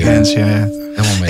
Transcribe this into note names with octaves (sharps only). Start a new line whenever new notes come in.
D4 D5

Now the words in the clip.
shake hands, ja, ja. Helemaal mee.